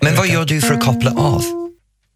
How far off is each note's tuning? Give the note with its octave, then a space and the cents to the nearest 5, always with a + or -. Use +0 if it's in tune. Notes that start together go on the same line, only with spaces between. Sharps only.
C#5 +10
A#3 +10
F4 -35